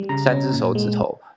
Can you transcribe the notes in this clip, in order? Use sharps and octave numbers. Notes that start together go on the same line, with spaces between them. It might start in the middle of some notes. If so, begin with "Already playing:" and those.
Already playing: G3
C#3 A#5
C#4
A#2
G#3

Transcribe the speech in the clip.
三只手指头